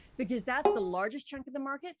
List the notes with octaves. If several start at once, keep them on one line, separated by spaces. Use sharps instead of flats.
G#4